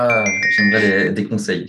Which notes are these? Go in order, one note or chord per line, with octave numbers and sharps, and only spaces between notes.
D7
C7
A#6
A6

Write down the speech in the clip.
j'aimerais des, conseils.